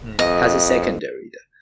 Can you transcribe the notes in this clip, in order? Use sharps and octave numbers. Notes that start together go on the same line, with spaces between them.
F2 D#5